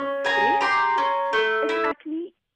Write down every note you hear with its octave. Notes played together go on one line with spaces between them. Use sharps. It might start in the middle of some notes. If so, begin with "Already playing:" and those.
Already playing: C#4
G#4 G#5 A#5
G4 A#5 C6
C#4
A3
E4